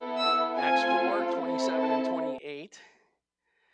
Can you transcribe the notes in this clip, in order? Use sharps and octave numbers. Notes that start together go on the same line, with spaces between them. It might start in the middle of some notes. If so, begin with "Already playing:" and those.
Already playing: B3 E4 A4
E6
A3 C4 F4 A4 G#5
C4 E4 A4
A5